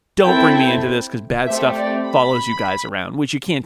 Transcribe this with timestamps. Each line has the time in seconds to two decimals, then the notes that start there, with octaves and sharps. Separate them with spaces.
0.22 C4 E4 A4 G5
1.45 A3 C4 G4 E5
1.76 D5
2.08 B5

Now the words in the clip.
don't bring me into this because bad stuff follows you guys around, which you can't